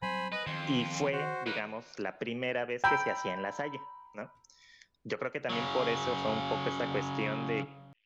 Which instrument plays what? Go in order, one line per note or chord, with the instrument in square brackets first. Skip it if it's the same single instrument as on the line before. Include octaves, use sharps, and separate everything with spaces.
[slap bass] F#3 G3 C4 [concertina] C5 G#5 B5
[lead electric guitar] B4 [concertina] D#5
[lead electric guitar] F2 [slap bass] D#3 [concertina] C6
[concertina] F#4 C5
[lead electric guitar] A#3 D#4 [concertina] B4
[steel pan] G5 [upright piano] A#5 B5 E6
[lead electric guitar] C#3 F#3